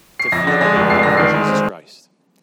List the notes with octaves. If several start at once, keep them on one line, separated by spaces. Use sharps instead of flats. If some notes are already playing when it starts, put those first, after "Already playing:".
C7
F2 A#6
D3 A#6
G#3 A#6
F1
F2 C7
D3 A#6
D#3 C7
G#3
C4